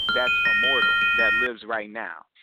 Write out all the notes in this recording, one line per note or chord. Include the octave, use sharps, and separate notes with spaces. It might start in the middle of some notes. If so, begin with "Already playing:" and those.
Already playing: G7
F6
D#7
A#6
G7
F6
D#7
A#6